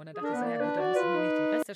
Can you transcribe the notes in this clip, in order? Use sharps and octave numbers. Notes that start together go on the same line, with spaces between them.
G#4
D4 A#4
B3 B4
A#3 D5
D4 B4
F#4 D5
F4 B4
D#4